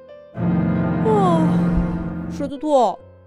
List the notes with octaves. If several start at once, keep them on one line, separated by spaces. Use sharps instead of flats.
E2 A2 C3 D#3 F3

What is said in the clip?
：“哦，狮子兔，